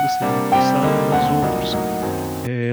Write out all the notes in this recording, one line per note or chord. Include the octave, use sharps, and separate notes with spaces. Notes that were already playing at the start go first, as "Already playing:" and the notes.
Already playing: F#5
C3 G3 A#3 D4
C3 G3 C4 G5
D3 G3 A#3 D#4
D#2 D3 A3 C4 F#5
C2 A#2 F#3 A#3 D#4
A2 F#3 A#3 D#4 F#4
F#2 D#3 F#3 C4